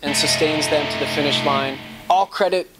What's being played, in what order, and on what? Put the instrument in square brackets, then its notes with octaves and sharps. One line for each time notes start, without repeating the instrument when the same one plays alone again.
[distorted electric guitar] A3 D#4